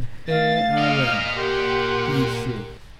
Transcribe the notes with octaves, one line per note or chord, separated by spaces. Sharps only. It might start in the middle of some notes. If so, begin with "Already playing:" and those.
A3 F5 A6
A#2 D5 D#5 F6
G4 A#4 F#5 C6